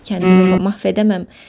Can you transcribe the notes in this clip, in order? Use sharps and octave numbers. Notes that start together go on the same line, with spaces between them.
F#3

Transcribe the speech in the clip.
kendimi mahvedemem